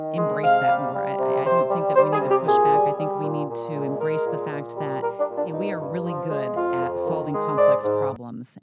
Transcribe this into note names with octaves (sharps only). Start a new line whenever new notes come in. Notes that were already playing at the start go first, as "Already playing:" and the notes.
Already playing: D#3
G#3
C3 F5
G3
G3
C3
C3 C5
G3
G3 C5
G#4
C3
G4
A#2 G#4
G3
G3
A#2
A#2
G#3
G#3 A#4
A#2
A#2
G3
G3 A#4
D4
A#2
D4
G2 D#4
G2
F3
G#3
F2 F4
F2
D#3
G#3
G#2 D5
G#2